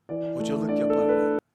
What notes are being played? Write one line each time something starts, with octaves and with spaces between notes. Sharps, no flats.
E3 D5
A3
D4 D5
A4
D4
B4